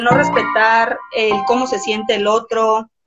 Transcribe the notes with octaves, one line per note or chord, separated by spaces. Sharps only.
A#1 F3 A#5 C7
B5 C6 D6 F6 A#6 C#7
G5 C6